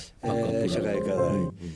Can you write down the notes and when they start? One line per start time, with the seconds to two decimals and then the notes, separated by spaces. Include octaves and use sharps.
0.23 C#3 G5
0.47 C#4 C#5
0.70 F3 C#5
0.94 G#3 C5
1.17 C#3 C5